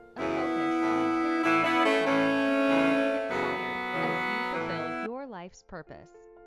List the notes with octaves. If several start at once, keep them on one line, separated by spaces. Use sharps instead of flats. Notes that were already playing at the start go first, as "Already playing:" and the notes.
F#2 C#3 E3 B3 E4
A2 E3
A2 E3 B3 E4
B3 E4
A3 C#4
A2 E3 A3 C#4
E2 C#3 E3
F#2 C#3 E3 F#3 B3
E2 C#3 E3
A2 E3 B3 E4